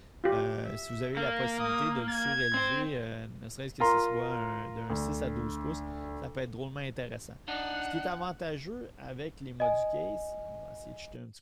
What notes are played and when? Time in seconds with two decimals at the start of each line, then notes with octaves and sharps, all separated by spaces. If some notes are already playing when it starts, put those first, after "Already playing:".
0.24 F4 G4
0.65 E5
1.17 A#3 F5
1.59 D#6
2.10 G#6
2.54 C4 C5
3.80 F4 A#4 A#5 C6
4.90 D2
7.48 D4 D#4 F#5
9.60 D#5 G#5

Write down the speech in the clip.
Euh, si vous avez la possibilité de le surélever, euh, ne serait-ce que ce soit d'un 6 à 12 pouces, ça peut être drôlement intéressant. Ce qui est avantageux avec les modules case, on va essayer de jeter un petit